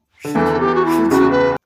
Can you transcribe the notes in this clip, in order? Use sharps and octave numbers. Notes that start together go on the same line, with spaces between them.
D3
E2 E3 A4
G4
F#4
E4
C#2 C#3 F#4
B4